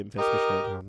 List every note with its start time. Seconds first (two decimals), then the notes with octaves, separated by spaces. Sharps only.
0.18 D#4 G4 A#4